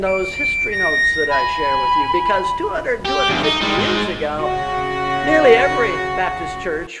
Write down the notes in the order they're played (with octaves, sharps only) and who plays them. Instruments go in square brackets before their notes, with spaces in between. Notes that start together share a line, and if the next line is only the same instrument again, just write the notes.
[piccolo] D7
A#6
[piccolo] G#5 [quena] B5
[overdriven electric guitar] G4
E2 G2
D#4
G3 G#3
G#2 G#3
[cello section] C#3 F#4